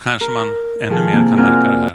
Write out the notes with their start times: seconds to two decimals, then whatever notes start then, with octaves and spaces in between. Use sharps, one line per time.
0.21 A#4
0.89 D#3 F3 G#4 A4
1.11 C3 A#3 E4
1.36 C4 F4 F#4 A#4 D5 G#5